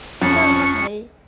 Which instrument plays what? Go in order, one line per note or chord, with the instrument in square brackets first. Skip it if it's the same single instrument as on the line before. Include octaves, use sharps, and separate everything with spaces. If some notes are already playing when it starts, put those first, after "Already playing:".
[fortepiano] F2 [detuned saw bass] C#4 [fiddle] C#6